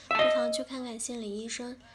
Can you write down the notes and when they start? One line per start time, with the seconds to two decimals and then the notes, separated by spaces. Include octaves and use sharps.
0.11 E5
0.15 A5
0.19 D#5